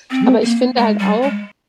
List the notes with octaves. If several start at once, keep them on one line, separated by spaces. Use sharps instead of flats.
C4
A#3
G#3
G3
G#3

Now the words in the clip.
Mhm. Aber ich finde halt auch,